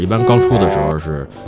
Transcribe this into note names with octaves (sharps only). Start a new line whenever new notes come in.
F#4
G2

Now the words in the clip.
一般刚出的时候是，